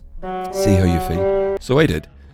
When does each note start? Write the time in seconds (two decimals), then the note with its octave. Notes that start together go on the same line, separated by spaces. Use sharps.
0.23 F#3
0.54 G3
0.85 F#3
1.14 G3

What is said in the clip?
See how you feel." So I did.